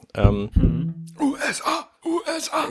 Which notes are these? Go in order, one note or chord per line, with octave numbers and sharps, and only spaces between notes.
A2
D#3
E3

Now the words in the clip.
Ähm, USA, USA.